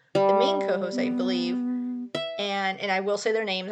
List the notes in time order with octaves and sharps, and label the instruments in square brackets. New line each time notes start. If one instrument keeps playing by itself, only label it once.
[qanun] G3
[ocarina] B3
[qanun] E5